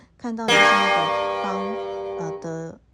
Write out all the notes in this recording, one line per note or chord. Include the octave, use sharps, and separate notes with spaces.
G2 A#3